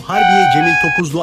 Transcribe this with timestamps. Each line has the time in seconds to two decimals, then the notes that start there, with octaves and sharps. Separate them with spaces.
0.14 F#5 G5
0.62 G#5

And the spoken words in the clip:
Harbiye Cemil Topuzlu